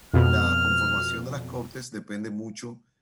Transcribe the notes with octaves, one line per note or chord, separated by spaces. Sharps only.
F2 B2 F6